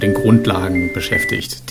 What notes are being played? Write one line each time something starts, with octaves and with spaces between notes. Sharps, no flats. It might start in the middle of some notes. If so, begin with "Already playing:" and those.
D4 G4 D5 A6
C7
B6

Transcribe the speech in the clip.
den Grundlagen beschäftigt,